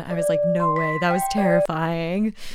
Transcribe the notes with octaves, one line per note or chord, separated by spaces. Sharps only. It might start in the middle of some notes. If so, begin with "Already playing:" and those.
D5
C6
B6
G5
D5